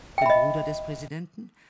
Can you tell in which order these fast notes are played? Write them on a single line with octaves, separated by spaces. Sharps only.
G5 E5 B5 D#5